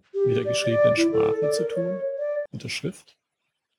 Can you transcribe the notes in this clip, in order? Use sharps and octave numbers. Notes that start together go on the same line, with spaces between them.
G4
D5
D5
E4
A4
D5
A#4
C#5
D5